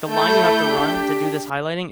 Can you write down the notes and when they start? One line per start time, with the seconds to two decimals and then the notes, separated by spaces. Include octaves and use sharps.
0.09 A3 E4 A4 G6
0.67 D4 G4